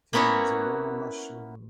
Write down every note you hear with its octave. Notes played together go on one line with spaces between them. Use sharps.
A#3 B3 C#4 E4 F#4